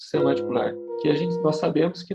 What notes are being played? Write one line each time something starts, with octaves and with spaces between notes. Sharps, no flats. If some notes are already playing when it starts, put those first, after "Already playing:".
G#2 F4 B4
A#4